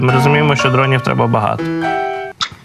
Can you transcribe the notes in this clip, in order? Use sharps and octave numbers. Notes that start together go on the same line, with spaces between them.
F#2 A#3 F#5 F6 E7
D5 C#6 F6
E3
G4 E5 F#5 G5 G6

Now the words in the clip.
Ми розуміємо, що дронів треба багато.